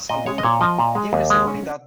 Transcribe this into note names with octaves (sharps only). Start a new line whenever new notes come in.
A#2 D#5
G#3 C#5
D#5
A#2 C#5
F3 D#5
A#2
G#3
D#2
G#3
C#4